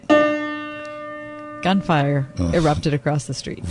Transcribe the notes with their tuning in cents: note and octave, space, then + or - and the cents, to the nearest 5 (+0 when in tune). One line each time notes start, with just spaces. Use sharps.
D4 +30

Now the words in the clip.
Yeah. Gunfire Ugh. erupted across the street.